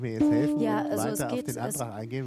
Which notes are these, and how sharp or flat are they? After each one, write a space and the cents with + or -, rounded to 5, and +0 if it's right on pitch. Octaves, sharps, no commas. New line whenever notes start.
D4 +25